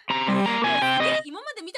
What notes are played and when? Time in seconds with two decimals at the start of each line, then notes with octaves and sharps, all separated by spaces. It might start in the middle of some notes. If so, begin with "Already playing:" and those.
0.10 C3 A#5
0.28 G3
0.46 A#3 A#5
0.64 C3 G#5
0.82 C3 G5
1.00 C3 D#5